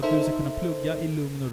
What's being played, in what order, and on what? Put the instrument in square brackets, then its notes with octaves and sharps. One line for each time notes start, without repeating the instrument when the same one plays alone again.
[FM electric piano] D#4 A4 A#4 C5 E5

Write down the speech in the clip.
att du ska kunna plugga i lugn och